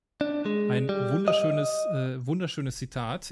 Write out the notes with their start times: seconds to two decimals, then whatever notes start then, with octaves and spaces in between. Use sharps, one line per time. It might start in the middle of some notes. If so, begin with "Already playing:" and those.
0.21 D4
0.46 G#3
0.89 G3
1.28 D#5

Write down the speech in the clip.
Ein wunderschönes, äh, wunderschönes Zitat.